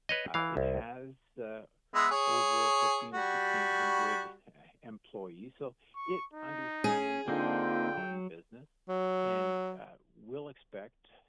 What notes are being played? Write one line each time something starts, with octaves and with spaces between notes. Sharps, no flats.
B4 C#5 D#5
E3 F5
C2
G#3 B3 E5
G#4 C#5
G3 F#4
C#6
D#4
C#4 G#4
D3 A#3 C4 D#4 F4 G5
F#3
F#3